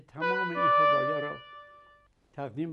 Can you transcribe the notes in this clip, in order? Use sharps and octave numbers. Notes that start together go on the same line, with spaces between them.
B4
D5